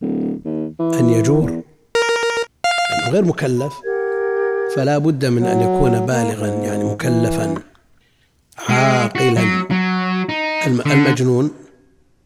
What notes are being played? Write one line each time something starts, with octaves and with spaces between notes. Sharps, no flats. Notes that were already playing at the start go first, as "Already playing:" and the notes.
D1
D#2
E3
E2
A#4
F5
B5
G4 A#4 F#5 G#6
F#3
A#3
G#2
E3
G#3
F#4
F#3
F#3
D#4
D3